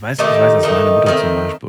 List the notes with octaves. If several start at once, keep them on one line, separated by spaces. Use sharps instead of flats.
D#3 A3 D#4 G4
D#3 A3 D#4 G4
D#3 A3 C4